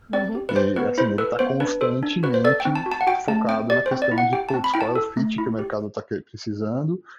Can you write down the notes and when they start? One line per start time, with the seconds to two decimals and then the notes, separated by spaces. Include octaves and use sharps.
0.13 C4 D5
0.35 G4
0.49 B4
0.55 G4 C5
0.76 B3 B4
0.98 E4 C5
1.18 A4 B4
1.39 B3 C5
1.60 D4 B4
1.81 A4 C5
2.03 D4
2.23 F#4 B4
2.34 C5
2.44 A4 D5
2.60 G5
2.65 C4
2.75 A5
2.86 F#4
2.92 A5
3.01 F#5
3.07 F#4 G5
3.28 A3 A5
3.49 C4 G5
3.70 G4 D5
3.86 C5
3.91 C4
4.02 D5
4.12 E4
4.18 F#5
4.33 G4 G5
4.49 A5
4.54 C4
4.64 B5
4.74 E4 G5
4.81 A5
4.96 A4
5.17 A3
5.38 E4
5.59 G4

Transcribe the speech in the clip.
Uhum. E assim, ele está constantemente focado na questão de, putz, qual é o fit que o mercado está precisando,